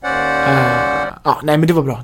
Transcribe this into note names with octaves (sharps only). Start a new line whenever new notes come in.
D#2 C#4 C5 D5 F#5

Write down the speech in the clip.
Eh, ja, nej men det var bra.